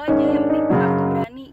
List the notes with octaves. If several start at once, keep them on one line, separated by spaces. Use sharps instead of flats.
G#2 D#3 G#3 C#4
D4
D#4
F#2 C#3 F#3